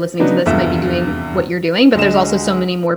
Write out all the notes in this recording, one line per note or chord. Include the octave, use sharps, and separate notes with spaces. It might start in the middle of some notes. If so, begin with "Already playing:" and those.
C#3 F#3 B3 D4 D#4
F1 E2 G2 F4 E5
D2 G#3 D#5 E7